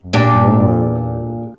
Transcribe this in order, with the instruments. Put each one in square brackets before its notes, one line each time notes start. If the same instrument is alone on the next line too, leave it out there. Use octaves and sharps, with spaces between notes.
[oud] A#2 D4 G4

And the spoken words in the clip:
Sinon, euh,